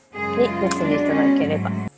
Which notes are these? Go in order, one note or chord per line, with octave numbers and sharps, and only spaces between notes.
F#2 C#3 G#3 G#4
F4
B2 G#3 D4
C#4
G#2 F#3 A3